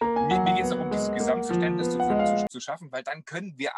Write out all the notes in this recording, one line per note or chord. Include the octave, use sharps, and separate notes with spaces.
A#3 A#5
G#5
F#3 F#5
F#5
B3
G#3
A#3
F3
B3
F#5
G#3
F5